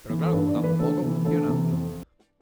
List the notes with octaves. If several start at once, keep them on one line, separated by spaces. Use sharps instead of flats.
E3
A4
G2 B4
D5
E3
B4
D2 A4
C3 E3
D2 A4
C3 E3
F2